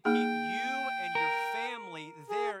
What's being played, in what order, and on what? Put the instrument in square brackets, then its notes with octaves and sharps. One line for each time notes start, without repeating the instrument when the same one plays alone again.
[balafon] A#3 D#4 G#4 [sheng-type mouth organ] G5
[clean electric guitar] A#4
[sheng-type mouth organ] G#4